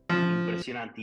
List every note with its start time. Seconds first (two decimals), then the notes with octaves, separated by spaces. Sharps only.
0.10 F3